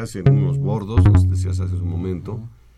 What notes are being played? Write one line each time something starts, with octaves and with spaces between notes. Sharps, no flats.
C#3
F#2
G#2
F#2